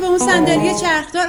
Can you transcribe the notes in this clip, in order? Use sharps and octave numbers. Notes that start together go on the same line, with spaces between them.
B3
F#3
D#3
G#3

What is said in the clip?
به اون صندلی چرخدار